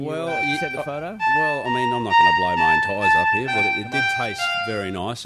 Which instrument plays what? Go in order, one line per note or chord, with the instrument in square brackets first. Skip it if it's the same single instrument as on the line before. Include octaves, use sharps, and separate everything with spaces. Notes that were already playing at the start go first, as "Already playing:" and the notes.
[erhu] G5
A5
A#5
A#5
A5
A5
G5
G5
F5